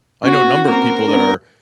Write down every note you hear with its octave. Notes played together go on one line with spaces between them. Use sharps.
B3 C#4 F#4
A#3 C4 A#4
D4
B3 C#4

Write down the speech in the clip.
I know a number of people that are,